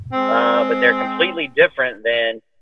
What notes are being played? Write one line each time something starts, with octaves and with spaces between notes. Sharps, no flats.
G#3 C4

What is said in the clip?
uh, but they're completely different than